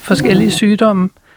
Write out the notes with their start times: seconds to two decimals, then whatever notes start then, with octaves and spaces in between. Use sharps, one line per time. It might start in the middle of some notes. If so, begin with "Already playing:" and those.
0.12 C4
0.18 D3
0.23 F#4
0.29 E3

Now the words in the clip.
forskellige sygdomme?